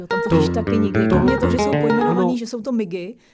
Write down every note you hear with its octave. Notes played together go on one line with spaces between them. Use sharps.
A#4
F2
G2
A2
D2
A#4
F2
G#3
D3
A#4
G#4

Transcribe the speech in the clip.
Tam totiž to, taky nikdy. To, Kromě toho, že jsou pojmenovaný, ano, že jsou to MIGy